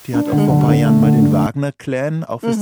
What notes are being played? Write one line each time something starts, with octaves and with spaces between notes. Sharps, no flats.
D4
D3
D3
D3
A3
D3
D4